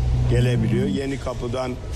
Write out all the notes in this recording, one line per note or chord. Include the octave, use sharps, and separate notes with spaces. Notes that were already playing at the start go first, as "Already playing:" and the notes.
Already playing: B1
B2
B2 A3
B3
B2 F3 A3
G3 B3